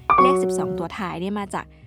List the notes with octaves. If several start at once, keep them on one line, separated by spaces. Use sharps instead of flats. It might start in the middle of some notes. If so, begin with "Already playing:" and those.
D6
F#3 C#6